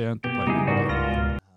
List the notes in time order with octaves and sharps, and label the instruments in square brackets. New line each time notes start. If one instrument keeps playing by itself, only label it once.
[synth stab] B2 [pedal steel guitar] G4
[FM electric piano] C#3 G3 [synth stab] B3 E4 [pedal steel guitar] D#4 G#4
[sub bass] G#2 [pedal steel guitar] F#4 [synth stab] A#4 B4 D5
[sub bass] C#2 [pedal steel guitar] F4 [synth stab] A#6
[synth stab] B2